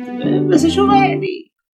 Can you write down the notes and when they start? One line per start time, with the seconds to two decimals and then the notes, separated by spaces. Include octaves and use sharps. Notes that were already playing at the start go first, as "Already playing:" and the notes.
Already playing: B3
0.23 D3 G3
0.55 F2 C4
0.87 D3 G3